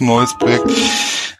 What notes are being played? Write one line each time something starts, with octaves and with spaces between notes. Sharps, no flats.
A5 D#6
E4 F4 G#4 B4 F5
A3 A#3 C4 C#4
G#5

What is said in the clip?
ein neues Projekt.